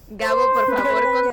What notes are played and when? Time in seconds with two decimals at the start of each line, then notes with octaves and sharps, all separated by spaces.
0.22 C5
0.68 B4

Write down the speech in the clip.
Gabo, por favor, Perdón, ya.